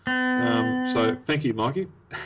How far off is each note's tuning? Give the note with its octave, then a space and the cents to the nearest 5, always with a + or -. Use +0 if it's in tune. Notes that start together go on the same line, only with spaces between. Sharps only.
B3 +45